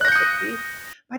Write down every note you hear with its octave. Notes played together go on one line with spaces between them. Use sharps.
D#6 F#6 G6 A#6 C#7